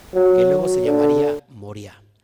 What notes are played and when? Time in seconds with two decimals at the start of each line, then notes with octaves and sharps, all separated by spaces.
0.15 F#3
0.85 D3